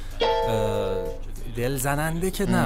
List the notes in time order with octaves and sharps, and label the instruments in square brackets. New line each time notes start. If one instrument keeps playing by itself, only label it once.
[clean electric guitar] A#4 C5 E5 A5